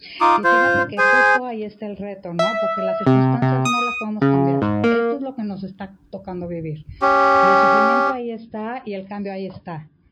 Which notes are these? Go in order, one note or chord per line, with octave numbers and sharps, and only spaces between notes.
D#4 F4 D6 D#6
F4 C5
G#4 C5 G#5
E5
C3
C3
D#6
C#3
G#2
A#3
C#4 G4